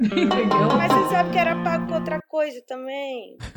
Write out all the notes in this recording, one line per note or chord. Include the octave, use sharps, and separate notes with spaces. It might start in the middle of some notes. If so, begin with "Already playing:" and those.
G3
G#2 F#4
D#3 C4
G#2 C#4
D#3 C4
F3
A#2
F3
A#2
F3